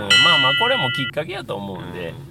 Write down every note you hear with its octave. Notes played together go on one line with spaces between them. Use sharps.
F6 B6 E7 F#7 G7